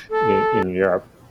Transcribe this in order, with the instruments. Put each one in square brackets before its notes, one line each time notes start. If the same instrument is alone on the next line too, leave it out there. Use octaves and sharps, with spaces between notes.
[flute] A4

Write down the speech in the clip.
in, in, Europe.